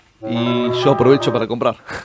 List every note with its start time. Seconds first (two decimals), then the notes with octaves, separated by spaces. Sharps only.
0.23 A2
0.34 A#2
0.46 B2 E4
0.64 D#5
0.82 G4
1.01 A#2 G#4
1.20 A#2 D#4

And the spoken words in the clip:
y yo aprovecho para comprar.